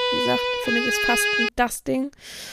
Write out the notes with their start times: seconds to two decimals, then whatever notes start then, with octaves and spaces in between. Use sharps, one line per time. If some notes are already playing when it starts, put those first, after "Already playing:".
Already playing: B4
0.66 G#4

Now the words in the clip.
Wie gesagt, für mich ist Fasten das Ding.